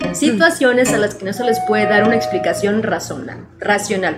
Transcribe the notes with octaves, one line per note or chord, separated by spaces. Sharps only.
F3 D#4
D3 G#3 A#3
F#5
D#5
F4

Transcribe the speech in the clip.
Situaciones a las que no se les puede dar una explicación razonal, racional.